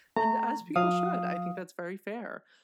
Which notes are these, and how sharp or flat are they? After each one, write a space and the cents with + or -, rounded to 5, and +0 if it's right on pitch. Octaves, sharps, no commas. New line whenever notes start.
A3 +0 A#5 -25
F3 +40 F5 +0 D#6 +0